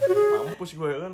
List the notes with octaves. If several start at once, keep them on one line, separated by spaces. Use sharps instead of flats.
C#5
F#4
G#4